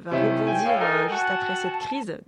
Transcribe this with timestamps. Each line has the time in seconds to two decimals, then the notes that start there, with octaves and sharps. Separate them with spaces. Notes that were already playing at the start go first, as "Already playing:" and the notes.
0.11 C3 D#3 C#4 E4
0.47 G5 G#5
0.64 A2 F5
0.80 D#4 A4 A#4
1.12 F#4 A5